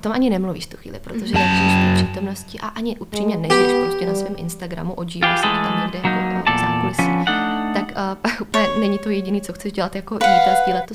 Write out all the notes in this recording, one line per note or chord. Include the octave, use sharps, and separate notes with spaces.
F#2 A5
G#3
B3 G4
G3
F4 G4 G#4 B4
E3 G#3 A3 G#4 A4
F#3 A#3 D#4
E2 A#2 A4 D5 A5
D3 F3 B3 C#4
A3 D4 D#4 A4 F#5
C#5
B4 F5 F#5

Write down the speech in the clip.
tom ani nemluvíš tu chvíli, protože mm-hmm. jak žiješ v té přítomnosti a ani upřímně nežiješ prostě na svém Instagramu, odžíváš si to tam někde jako v zákulisí, tak uh, pak úplně není to jediné, co chceš dělat, jako jít a sdílet to